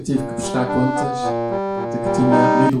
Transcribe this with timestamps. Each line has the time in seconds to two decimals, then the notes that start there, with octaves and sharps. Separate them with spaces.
0.14 A#2
0.41 G3
0.68 D4
0.95 B3
1.23 A#2
1.50 G3
1.77 A#2
2.04 G3
2.31 D#4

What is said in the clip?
tive que prestar contas de que tinha lido